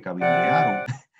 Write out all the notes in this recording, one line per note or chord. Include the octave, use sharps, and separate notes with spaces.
C3 D5 F#5